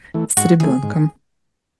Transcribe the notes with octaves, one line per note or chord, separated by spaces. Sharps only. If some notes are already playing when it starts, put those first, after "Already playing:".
E3 A3
G#2 F#4
E3 A3 G#4
G#2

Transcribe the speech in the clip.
с ребенком.